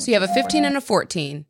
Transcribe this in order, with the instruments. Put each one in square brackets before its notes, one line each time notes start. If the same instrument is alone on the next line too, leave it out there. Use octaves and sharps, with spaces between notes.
[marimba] G3 [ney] F5
[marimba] G#3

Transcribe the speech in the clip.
So you have a 15 and a 14.